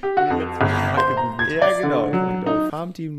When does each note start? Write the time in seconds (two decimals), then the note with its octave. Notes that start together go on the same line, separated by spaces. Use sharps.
0.03 G4
0.17 F#4
0.30 F2
0.61 G1
0.97 C5
1.17 A#5
1.39 G#6
1.62 D5
1.83 D3
2.13 F#3
2.46 D#4